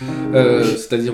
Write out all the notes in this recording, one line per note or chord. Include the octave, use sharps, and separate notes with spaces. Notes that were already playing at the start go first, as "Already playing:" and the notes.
Already playing: C3
D#3
G#3
C3
D#3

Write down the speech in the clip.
c'est-à-dire